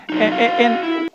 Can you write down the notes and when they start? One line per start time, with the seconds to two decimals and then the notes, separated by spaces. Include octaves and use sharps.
0.10 F#3 D#4
0.32 F#4 F5
0.83 E4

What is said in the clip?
and